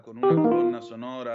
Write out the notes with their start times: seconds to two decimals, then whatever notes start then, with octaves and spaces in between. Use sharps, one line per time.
0.23 G4
0.30 E3
0.37 D#4
0.44 A#3
0.52 F4